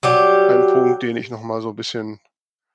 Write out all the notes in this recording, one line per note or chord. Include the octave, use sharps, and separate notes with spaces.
F#3 G3 G4